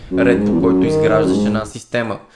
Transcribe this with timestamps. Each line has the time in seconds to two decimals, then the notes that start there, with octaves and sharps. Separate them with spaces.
0.11 F#2
0.36 G#2
0.52 E2
0.60 F#2
0.84 D#3
1.09 D#3
1.24 F#2
1.33 G#2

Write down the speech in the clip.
ред, по който изграждаш една система.